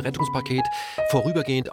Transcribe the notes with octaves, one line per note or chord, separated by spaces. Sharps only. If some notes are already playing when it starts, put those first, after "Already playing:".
Already playing: C#3 B3
B5
G#5
D#5